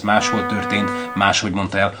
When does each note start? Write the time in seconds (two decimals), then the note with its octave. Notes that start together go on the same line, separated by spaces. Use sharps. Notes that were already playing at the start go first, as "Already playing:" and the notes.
0.20 B3
0.58 B3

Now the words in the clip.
máshol történt, máshogy mondta el.